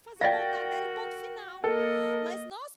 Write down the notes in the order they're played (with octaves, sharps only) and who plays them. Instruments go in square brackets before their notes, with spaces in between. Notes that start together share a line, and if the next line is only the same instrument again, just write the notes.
[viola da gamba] F#4 [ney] A#4 [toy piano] D5 F5 [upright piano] G5 A6 A#6
[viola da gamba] A#3 D#5 [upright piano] A4 [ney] A#4